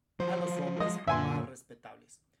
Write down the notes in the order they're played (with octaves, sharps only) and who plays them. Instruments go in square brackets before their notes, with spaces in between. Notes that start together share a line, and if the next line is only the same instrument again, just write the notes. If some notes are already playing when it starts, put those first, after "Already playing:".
[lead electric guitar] F3 F#3 [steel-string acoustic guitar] C5
[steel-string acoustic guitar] G#3 [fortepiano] D#5
[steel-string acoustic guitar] F#2 A#2 [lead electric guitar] D3 [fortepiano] E5 G#5 C6